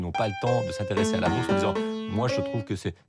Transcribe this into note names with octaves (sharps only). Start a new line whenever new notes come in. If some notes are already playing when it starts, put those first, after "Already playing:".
G5
C5
A3
E2
G3
A3
C#4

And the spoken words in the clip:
n'ont pas le temps de s'intéresser à la bourse en disant, moi, je trouve que c'est,